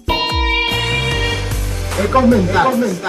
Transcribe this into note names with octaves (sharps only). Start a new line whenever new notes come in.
A#4 B5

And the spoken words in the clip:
Eco mental.